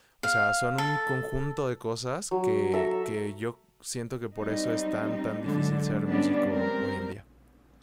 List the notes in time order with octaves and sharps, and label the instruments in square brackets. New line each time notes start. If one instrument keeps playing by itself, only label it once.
[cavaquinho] F5
A4
[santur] F#3
A4 E5 A#5
[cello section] G3 C4 D#4
D3 F#3 G#3 D4
G3 G#3 B3 C#4 D4 D5
G3 C4 A#4